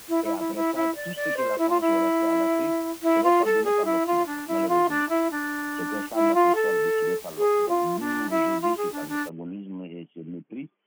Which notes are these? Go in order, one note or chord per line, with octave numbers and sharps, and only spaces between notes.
E4
E4
E4
E4
E4
D5
D5
C5
E4
F4
E4
E4
F4
A4
G#4
E4
F4
D4
E4
F4
D4
E4
D4
E4
F4
A4
G#4
F4
D4
E4
F4
G#4
D4
D4